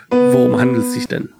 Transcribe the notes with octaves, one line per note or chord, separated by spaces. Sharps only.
B3 B4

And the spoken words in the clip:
worum handelt es sich denn?